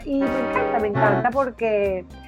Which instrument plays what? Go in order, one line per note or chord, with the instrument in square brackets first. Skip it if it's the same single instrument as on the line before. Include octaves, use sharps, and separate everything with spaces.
[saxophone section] G3 C#4 D#4
[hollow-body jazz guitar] G#4 B4 G5
[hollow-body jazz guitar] C3 A5 [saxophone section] A3 E4 [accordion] C#4 F#4